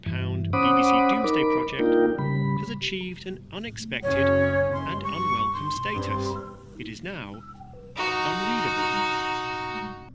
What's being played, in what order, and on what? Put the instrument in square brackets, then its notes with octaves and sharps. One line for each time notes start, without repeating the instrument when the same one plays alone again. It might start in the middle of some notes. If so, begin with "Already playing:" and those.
[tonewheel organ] G2 E3
C#4 C5 F#5 B5 D6 D#6
D#4 A#4 B5 D6
A#3 D4 D#4 F4 A#4 G5
C#3 G3 B5
[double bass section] F#1 F#2 C#4 [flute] C#5
[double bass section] G2 [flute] C6
[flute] C#6
C6
[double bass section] G2 C4
[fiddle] D#4 F#4